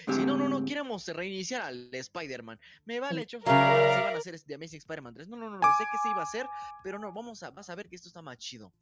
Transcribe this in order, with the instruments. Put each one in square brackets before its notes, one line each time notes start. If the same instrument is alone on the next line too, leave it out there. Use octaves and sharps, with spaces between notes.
[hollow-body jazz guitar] A2 D3 G#3 C4 G4
[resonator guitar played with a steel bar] C#3 F#3 [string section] A#4 D5 [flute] E5 [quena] F5
[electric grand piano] G#5 D6